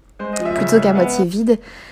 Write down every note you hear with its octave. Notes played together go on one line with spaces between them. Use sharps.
G#3 C5
D#5
F3
E5
C#3
G#3
B3